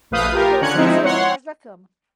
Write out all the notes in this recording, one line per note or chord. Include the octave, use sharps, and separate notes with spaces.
A#1 A3 B4 F5 D#6 G6
F4 G4 A#4
D3 C#4 F#6 G#6 C#7
F3 G#3 C4 D#4 E4
C#5 F#5 C6